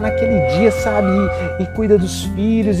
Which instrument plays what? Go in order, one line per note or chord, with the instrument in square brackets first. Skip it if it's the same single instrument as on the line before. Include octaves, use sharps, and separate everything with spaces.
[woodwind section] C5 F#5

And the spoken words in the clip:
naquele dia, sabe, e, e, cuida dos filhos